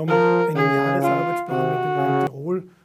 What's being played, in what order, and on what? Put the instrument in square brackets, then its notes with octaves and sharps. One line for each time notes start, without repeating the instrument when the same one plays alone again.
[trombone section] F3 [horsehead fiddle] A#4
[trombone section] C#3 [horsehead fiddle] G#4
[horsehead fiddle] F4
[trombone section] C3 [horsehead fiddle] F#4
[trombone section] C#3